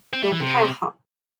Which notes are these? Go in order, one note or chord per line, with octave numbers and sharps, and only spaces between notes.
C4
A3
E3
C3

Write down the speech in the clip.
都不太好